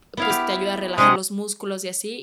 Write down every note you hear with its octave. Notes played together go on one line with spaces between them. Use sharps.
B3 E4 F5
G4
C3 G#3 D4 F#5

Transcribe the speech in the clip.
pues te ayuda a relajar los músculos y así.